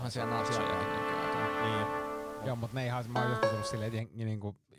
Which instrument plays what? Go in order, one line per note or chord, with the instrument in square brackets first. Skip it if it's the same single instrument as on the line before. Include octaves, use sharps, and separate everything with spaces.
[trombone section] A3 C4 D4
[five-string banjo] A3
C#5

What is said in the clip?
Tuohan siellä natsojakin nykyään tuolla. Niin. Mut, Joo, mutta ne ihan, mä oon joskus ollut silleen, että jengi niin kuin